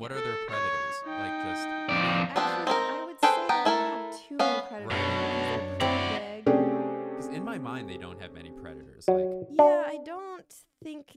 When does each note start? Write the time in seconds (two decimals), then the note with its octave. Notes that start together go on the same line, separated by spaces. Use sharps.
0.14 A4
0.50 C#5
1.05 D#4 G5
1.89 F2 D5
2.36 F3 G3 B3 C4 D4
2.67 C4 D#4 E4 A#4
3.23 G#4 A4 B4 C5 G5
3.49 B3 F#5 G5 A#5
3.65 A3 E4 A4 A#4
4.39 B3 C#4 F5
4.91 B1 F#2 B2 D4 C#5
5.81 C4 E4 F#4 D5
6.46 C3 A3 C#4 D4 G4 G#4
9.08 F#3
9.59 D4